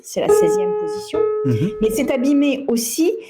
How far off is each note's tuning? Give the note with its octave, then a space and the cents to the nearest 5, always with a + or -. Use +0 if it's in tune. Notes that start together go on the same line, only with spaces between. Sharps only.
G#4 +25
G#4 +45